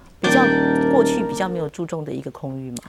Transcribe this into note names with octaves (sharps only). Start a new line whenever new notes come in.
D#1 D4 A#4 G5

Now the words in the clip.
比较过去比较没有注重的一个空域嘛？